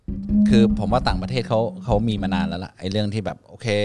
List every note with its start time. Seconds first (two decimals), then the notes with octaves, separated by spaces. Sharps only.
0.08 G3
0.29 G#3
0.49 G#3
0.69 G3
0.89 F3
1.01 F3
1.10 F#3
1.91 G3
2.17 G3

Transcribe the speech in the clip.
คือผมว่าต่างประเทศเขาเขามีมานานแล้วล่ะไอ้เรื่องที่แบบโอเค